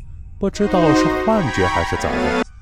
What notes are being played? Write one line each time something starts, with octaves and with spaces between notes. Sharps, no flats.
D#4 F#4 C5 D#5
G5 A#5 B5 C#6 G#6 B6
F#3 A3 B3 F5 A6 D#7